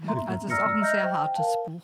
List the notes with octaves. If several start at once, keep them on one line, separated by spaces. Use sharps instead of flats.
E5 A#5 C6
D5 A#5 E6 F6 A#6 C#7
D#5 E5 A#5 F6 G6 A#6
C5 G5
A#4 F5 A5